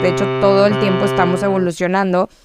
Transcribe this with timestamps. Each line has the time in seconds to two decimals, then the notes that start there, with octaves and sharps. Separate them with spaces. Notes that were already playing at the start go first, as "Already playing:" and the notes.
Already playing: C3
0.68 C3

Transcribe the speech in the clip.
De hecho, todo el tiempo estamos evolucionando